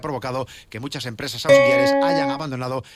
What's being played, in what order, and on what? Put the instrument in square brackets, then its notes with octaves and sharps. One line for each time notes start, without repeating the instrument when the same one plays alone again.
[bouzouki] C#4